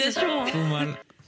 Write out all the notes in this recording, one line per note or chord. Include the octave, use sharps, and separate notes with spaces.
G#3 C#4 E5 F5 G6 G#6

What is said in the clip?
organisation. hein. Trop mal.